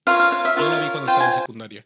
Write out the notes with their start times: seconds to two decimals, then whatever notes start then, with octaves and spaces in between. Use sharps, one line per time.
0.07 F4 A#4 C#5 F5
0.20 F5
0.32 F5
0.45 E5
0.57 F4 A#4 C#5 F5
1.07 F4 C5 G5
1.20 G#5